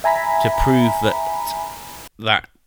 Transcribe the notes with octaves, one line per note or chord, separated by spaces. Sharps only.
E5 G#5 A#5 B5 B6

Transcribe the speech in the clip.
to prove that that